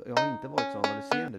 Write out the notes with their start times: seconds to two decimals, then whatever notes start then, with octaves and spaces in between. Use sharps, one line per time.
0.17 D#4
0.58 C#4
0.84 C#4
1.11 B3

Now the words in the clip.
jag har inte varit så analyserande.